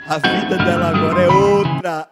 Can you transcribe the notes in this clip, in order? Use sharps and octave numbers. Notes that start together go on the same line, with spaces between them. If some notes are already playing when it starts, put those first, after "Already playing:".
Already playing: G#6
F#3 A3 C4 D#4 F#4 G6
G2 D3 F#3 A3 F6
E6
G2 D3 F#3 A3 D#6
C6
D#2 C#3 E3 B5
C#3 E3